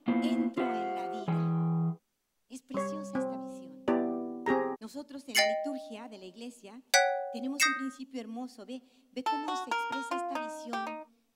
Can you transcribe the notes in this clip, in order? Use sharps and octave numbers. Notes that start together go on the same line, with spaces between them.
A#3 B3 E4 F4 C5
F4 G4 C5 E5 F#5
E3 G#4 G5
G3 C#5
C4
B3 E4 G4 D5
C4 G4 G#4 A#5
D#5 G5 A6 C7 C#7 F#7
C#5 F#5 G5 F#6 B6
D#6 G6 A#6 C7 C#7 E7
A4
F#4
A#4
A#4
F4
D#4
G4
D#4